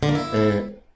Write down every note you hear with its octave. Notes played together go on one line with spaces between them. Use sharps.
D3
A#3
E4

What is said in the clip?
ε,